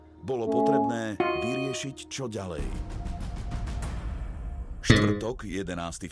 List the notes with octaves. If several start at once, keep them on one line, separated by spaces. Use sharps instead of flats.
A3 C#4
F4 F#4 D#5
G#2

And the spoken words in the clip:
Bolo potrebné vyriešiť čo ďalej. Štvrtok, 11.